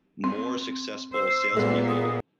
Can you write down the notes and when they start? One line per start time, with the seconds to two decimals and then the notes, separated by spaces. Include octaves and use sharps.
0.24 C4
1.14 C5 E6
1.57 A#2 G#3 B3
1.89 D#6